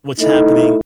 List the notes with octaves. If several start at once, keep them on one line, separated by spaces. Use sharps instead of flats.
A3 D#4 E4